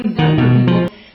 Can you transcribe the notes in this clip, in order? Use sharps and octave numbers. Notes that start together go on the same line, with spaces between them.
D#3
B2
F3